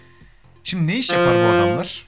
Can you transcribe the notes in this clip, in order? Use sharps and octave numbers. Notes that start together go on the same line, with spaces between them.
F3